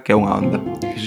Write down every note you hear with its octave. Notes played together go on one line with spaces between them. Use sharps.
D2 D4
C4
C3 F3 C4
A3
D2 F4
F4